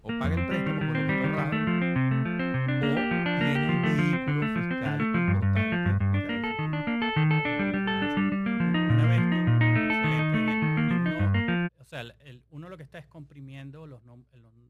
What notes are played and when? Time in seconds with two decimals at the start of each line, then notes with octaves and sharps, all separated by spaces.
0.09 A#3
0.24 F2
0.37 C4
0.51 G3
0.66 D#3
0.81 D#3
0.95 C4
1.09 G3
1.24 D#3
1.38 D#3
1.52 A3
1.67 F3
1.82 C4
1.96 C3
2.11 A3
2.25 F3
2.39 C4
2.54 C3
2.68 D4
2.83 A#3
2.97 G4
3.11 F3
3.26 D4
3.41 A#3
3.55 G4
3.69 F3
3.83 A3
3.99 F3
4.13 C4
4.28 D3
4.42 A3
4.56 F3
4.71 C4
4.85 D3
5.00 A3
5.14 F3
5.28 G2
5.42 G2
5.56 A3
5.72 F3
5.85 G2
6.00 G2
6.14 D4
6.29 A#3
6.44 A4
6.59 D#3
6.73 D4
6.87 A#3
7.02 A4
7.16 D#3
7.31 A4
7.45 D4
7.59 G3
7.74 G3
7.87 A4
8.02 D4
8.17 G3
8.32 G3
8.46 A#3
8.60 F3
8.74 D#4
8.90 A#2
9.04 A#3
9.18 F3
9.32 D#4
9.47 A#2
9.61 D#4
9.76 A3
9.90 A4
10.04 D#3
10.19 D#4
10.34 A3
10.48 A4
10.62 D#3
10.77 A#3
10.91 F3
11.06 D#4
11.19 G2
11.34 A#3
11.48 F3